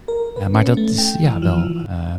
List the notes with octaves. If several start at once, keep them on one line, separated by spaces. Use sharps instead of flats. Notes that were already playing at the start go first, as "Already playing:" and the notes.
A#4
B4
C#4
A3
G5
E3
F3
E3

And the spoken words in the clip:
Uh, maar dat is ja wel